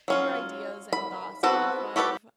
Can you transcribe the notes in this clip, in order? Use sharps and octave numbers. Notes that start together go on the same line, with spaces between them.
F#3 C#4 F4
B5
B3 C4 F#4 A4 B4
F#4 G4 A4 B4 G5